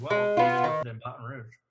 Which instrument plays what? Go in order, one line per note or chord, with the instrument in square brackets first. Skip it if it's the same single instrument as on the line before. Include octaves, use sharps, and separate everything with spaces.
[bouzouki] G#3
B3 F4
D#3